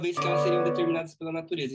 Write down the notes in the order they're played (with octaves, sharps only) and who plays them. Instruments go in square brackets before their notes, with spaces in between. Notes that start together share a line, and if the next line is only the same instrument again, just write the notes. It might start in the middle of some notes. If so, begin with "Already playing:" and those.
[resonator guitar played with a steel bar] D3 [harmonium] B3 [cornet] C#5 [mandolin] D6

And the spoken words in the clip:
vez que elas seriam determinadas pela natureza.